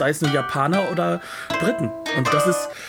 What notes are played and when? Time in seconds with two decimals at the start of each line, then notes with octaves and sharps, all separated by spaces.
0.24 G4 F#5 F6
0.73 E5 G5
1.50 E4 C5
2.06 A#3 D#4
2.25 D4 C5 D5 D#5 F#5 E6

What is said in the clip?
Sei es nur Japaner oder Briten. Und das ist,